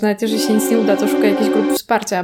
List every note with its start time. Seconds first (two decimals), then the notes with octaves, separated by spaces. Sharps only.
0.22 C#4 D4 F#4 C5 G5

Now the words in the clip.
nawet jeżeli się nic nie uda, to szukaj jakichś grup wsparcia,